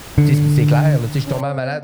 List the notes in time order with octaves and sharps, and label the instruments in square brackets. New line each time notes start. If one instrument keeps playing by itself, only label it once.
[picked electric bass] D3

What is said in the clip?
C'est clair, là, tu sais, je tombais malade.